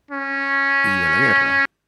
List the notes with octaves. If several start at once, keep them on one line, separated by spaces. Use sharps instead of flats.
C#4